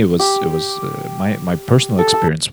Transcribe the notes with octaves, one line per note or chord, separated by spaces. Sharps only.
G4
A4
A4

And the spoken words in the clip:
it was it was uh, my my personal experience